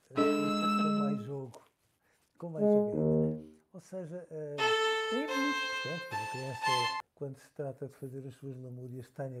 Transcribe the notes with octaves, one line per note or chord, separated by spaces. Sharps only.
G#3 D4 A4 D#5 E6
G#3
D#2
A4
C5
A5
A5 C6